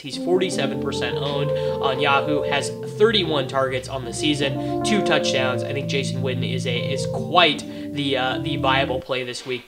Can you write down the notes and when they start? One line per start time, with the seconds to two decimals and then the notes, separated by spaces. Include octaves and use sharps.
0.13 F3 C4
0.26 C4
0.33 C3 D4
0.52 A3 G4
0.72 F2 A4
0.91 G3 A4
1.10 D3 A#4
1.30 A#3 C5
1.43 C5
1.49 F2
1.56 A4
1.69 G3 A4
1.83 A#4
1.89 A#2
1.95 C5
2.08 A#3 D5
2.21 C5
2.28 C2
2.34 A4
2.47 F3
2.67 C3
2.86 A#3
3.06 D2
3.17 F4
3.25 F3 G4
3.44 A#2
3.64 C2
3.84 C2
4.03 G3 F4
4.23 C3
4.30 D4
4.42 A#3 D4
4.55 F4
4.61 F2
4.68 F4
4.81 A3 F4
4.94 C5
5.01 F3
5.07 C5
5.20 A2 D5
5.39 A2
5.59 A#3
5.79 E3
5.98 A2
6.18 A2
6.37 E3
6.57 C3
6.76 A#3 C5
6.95 C2 A#4
7.15 A3 G4
7.35 F3
7.54 G2 D4
7.74 G2
7.93 F3
8.12 C3
8.27 D4
8.32 E2 E4
8.51 E2
8.71 F3